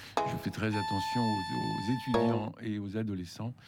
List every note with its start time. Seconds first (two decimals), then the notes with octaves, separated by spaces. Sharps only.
0.17 E3 G#3
0.70 A5
2.14 A#2 E3 A#4 C#5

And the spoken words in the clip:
je fais très attention aux, étudiants et aux adolescents.